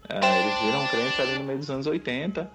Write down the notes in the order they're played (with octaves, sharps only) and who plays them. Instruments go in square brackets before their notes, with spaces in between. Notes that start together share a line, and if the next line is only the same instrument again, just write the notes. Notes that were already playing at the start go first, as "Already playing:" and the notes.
[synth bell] C5 G5 C6 [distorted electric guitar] D5 A5